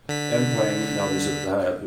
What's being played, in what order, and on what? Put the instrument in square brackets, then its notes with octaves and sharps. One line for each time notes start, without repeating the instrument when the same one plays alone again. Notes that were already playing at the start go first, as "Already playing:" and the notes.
[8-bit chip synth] D3 B6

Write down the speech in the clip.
en poäng, nu hade vi suttit här.